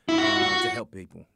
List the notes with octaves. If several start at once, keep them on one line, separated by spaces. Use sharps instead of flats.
E4
F#4
F#4